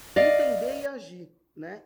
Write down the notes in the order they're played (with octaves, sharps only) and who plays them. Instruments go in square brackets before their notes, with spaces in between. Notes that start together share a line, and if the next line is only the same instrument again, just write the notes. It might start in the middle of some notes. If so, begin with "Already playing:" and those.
[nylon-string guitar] D5 D#5 F5